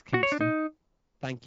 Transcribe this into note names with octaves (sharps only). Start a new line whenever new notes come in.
F#4
C#5
D4
D#4